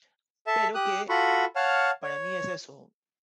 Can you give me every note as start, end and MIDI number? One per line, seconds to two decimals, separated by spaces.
0.47 0.67 69
0.47 0.67 76
0.47 0.67 81
0.75 1.01 67
0.75 1.01 87
0.75 1.01 90
1.09 1.45 65
1.09 1.45 66
1.09 1.45 69
1.09 1.45 78
1.09 1.45 83
1.09 1.45 85
1.56 1.91 73
1.56 1.91 77
1.56 1.91 78
1.56 1.91 81
1.56 1.91 89
2.03 2.54 73